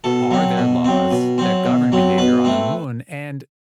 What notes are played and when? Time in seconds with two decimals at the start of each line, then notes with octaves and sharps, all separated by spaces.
0.04 B2 A4
0.31 F#3 C4
0.57 B2
0.85 F#3 C4
1.11 B2
1.38 F#3 C4
1.65 B2
1.92 F#3 C4
2.18 B2 B4
2.45 A3 C4